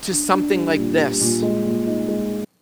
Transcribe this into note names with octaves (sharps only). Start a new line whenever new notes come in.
D4
D4
G3
A#2
G3
A#2
G#3
A#2
D#4
G#3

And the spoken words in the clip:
to something like this